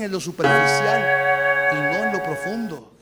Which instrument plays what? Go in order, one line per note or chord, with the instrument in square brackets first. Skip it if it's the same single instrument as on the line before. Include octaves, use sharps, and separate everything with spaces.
[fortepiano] C#3 [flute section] C#5 F#5